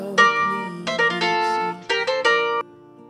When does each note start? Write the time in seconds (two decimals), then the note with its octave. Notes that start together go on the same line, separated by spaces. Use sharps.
0.18 A#4 D5
0.87 C5 E5
0.99 A#4 D5
1.10 F4
1.21 F4 A4
1.90 G4 A#4
2.07 A4 C5
2.25 A#4 D5